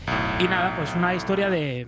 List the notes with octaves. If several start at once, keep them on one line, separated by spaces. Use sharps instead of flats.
B1 A2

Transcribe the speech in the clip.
y nada pues una historia de